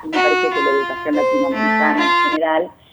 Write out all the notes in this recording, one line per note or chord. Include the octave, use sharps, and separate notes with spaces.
F#4
F4
C5
A3
F4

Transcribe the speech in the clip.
y me parece que la educación latinoamericana en general,